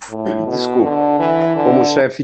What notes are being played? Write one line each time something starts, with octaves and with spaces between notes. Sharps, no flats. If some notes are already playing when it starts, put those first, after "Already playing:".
A2
B2
D3
E3
D3